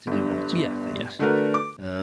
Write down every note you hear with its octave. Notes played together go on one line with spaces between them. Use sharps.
G1 G2
D3 A3 D4 F#4 A#4 B4
D6